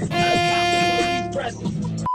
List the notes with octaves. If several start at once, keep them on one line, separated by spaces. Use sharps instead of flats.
F4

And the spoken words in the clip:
Helicopter police presence.